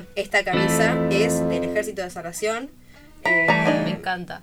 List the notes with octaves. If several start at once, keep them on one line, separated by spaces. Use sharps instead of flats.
F2 E3 A3
E4 A#5 B6
E3 G3 A3 D5 A5 A#5
D4 D#4 G#5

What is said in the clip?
Sí. esta camisa es del Ejército de Salvación. eh, Me encanta.